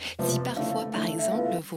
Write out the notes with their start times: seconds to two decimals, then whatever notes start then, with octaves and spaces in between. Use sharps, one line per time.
0.19 C3 F3 B3
0.56 D3 A3 E4 F5
0.94 D3 A3 E4
1.19 E5
1.32 E3 B3 F4 A4 F5